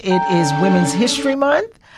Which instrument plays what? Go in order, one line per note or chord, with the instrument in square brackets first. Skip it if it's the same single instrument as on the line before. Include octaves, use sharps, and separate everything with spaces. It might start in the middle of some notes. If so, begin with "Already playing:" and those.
[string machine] C#4 D4 A4 [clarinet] G5 [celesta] A#5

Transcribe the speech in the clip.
It is Women's History Month.